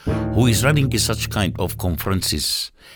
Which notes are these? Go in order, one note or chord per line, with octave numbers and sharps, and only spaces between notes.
D2 A2 D#3 E3